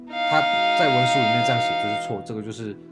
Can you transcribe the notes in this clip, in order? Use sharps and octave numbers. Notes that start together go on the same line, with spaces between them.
D#4 F5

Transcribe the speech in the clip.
它在文书里面这样写就是错，这个就是